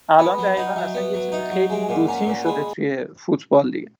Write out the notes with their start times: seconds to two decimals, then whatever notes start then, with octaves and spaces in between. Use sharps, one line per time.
0.19 B3 G#5 B5
0.38 F#3
0.57 D#4 F#5 A#5
0.75 F#3 E5 G#5
0.94 B3
1.14 F#3
1.32 D#4 E5
1.43 E5
1.51 F#3 F#5
1.70 G#3 E5
1.82 G#5
1.89 A#2 F#5
2.08 C#4 F#5 A#5
2.27 A#2
2.45 G#3 G#5 B5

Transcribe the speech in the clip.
الان دقیقا اصلا یه چیز خیلی روتین شده توی فوتبال دیگه.